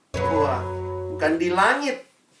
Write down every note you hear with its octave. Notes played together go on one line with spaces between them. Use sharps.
F#2 F#3 B4 C#5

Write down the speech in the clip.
wah, bukan di langit.